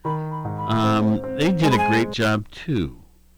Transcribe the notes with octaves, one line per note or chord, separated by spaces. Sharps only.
D#3 B5
B5
G#2
B5
C4
C4
G#3 G#5
B5
G#5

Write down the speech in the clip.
Um, they did a great job too.